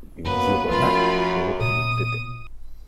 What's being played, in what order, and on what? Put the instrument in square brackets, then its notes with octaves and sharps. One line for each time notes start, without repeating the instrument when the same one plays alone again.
[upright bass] F#2 [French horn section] F#3 A#3 B3 [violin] B4
[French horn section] F#2 [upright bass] F3 A3 [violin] F4 B5
[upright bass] A#2 B3 [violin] D#6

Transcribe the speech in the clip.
いう記憶はないっていうことを言ってて、